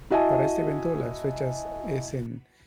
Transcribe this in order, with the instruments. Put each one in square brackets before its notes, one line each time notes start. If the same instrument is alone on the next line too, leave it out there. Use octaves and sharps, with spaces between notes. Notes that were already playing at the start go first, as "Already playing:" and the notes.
[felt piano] E4 F#4 D#5 E5 G#5 A5